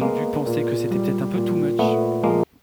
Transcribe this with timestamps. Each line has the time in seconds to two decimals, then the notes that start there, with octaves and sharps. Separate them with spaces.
0.01 G#3 A#3 B3
0.46 A#2
0.91 G3
1.35 A#2
1.79 A#2 A3 B3
2.23 F3 G#3 A#3